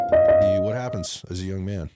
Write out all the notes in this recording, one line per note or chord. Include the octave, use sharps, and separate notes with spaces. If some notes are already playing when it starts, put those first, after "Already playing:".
Already playing: F5
D#5
D#5